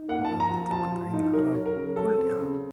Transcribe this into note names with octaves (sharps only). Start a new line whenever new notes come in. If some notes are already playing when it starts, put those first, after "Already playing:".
Already playing: D#4
A#3 F#5
A5
F3
A#5
F3
F3 A5
F3
D#4
F#3 A#4
F#3
A#4
C#3
F#3 A4
C4
C#3